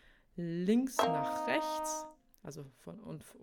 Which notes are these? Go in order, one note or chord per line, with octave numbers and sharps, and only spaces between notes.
A#3 C4 D#4 E5